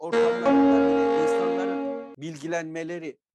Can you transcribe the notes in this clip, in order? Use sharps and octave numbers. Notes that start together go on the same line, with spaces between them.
A#3
A#3 C#4